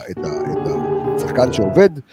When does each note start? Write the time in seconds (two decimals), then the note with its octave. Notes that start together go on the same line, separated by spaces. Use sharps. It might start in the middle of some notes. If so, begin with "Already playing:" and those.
0.17 D#2 F#4
0.36 G4
0.46 D3
0.56 G#4
0.70 G#4
0.75 D#2 G4
0.84 G#4
0.90 G4
1.04 D3 G#4
1.20 A#4
1.35 F2 B4
1.54 E5
1.64 C#3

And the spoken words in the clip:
את, את השחקן שעובד